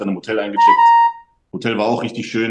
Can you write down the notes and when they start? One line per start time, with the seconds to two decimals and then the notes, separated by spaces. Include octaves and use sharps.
0.58 A#5
0.68 B5
0.78 A#5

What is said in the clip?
Dann im Hotel eingecheckt. Hotel war auch richtig schön.